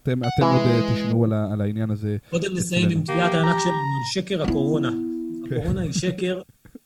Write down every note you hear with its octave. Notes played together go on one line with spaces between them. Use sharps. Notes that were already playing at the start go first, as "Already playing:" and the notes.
F#5
E3 G#3
A#3 G4
A#5
B3 E4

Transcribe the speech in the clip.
אתם עוד אה, תשמעו על, על העניין הזה. קודם נסיים עם תביעת הענק שלנו על שקר הקורונה. הקורונה היא שקר,